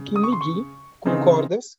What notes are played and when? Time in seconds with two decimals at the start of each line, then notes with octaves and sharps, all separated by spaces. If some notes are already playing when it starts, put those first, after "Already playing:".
Already playing: C#3
0.16 D#6
0.23 C#6
0.33 C6
0.41 C#6
1.06 C#3 E3 C4 D#4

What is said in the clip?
que medir com cordas,